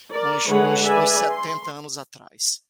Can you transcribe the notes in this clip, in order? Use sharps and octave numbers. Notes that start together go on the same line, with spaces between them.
A#4 D5
D3 G#3 G#4 B4 C#5 F#5
G#4 B4 D5 E5 G#5
C6